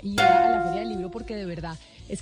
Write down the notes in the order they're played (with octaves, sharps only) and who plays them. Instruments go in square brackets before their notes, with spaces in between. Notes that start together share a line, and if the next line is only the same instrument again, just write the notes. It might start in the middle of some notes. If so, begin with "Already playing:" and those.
[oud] F4 F#4